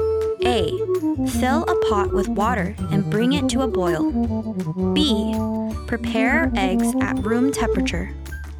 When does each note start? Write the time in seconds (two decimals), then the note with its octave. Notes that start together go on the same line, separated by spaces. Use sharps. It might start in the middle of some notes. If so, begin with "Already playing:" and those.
Already playing: A4
0.39 F#4
0.54 A4
0.70 F#4
0.78 A4
0.87 F#4
1.01 D#4
1.17 C4
1.32 A#3
1.48 A#3
1.64 A4
1.95 F#4
2.10 F#4
2.26 A#3
2.36 A3
2.46 F#3
2.57 F3
2.78 F#3
2.88 D#3
3.03 D#3
3.19 F3
3.30 F3
3.40 C4
3.51 A#3
3.61 A4
3.71 F#4
3.81 F4
3.97 D#4
4.13 A#3
4.28 A3
4.44 A3
4.54 F#3
4.65 D#3
4.74 F#3
5.06 A3
6.00 A#3
6.15 C4
6.31 A#3
6.40 C4
6.51 A#3
6.60 C4
6.70 A#3
6.93 C4
7.08 C4
7.24 A4
7.40 A4
7.55 A4
7.66 A4
7.76 C4